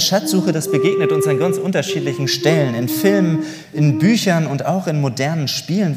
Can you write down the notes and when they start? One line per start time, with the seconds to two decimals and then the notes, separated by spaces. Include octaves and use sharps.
0.19 D#4
0.63 G4
1.87 G4
1.97 F4
2.41 F4
2.49 G4
2.56 F4
2.85 D#4
3.73 D#4
3.82 D4
3.90 D#4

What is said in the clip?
Schatzsuche, das begegnet uns an ganz unterschiedlichen Stellen. In Filmen, in Büchern und auch in modernen Spielen